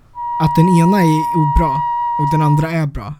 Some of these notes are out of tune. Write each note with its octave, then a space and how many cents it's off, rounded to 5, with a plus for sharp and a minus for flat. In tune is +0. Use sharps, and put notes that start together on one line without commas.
A#5 +40